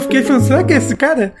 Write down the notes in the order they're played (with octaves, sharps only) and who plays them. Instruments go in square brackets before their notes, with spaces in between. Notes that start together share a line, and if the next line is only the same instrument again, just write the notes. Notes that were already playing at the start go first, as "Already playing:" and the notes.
Already playing: [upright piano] C#4
G#3
G#4
[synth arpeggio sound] G#2 [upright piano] C#4
[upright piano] A#3
[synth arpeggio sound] G#2
[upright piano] E4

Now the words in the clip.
fiquei pensando, será que é esse cara?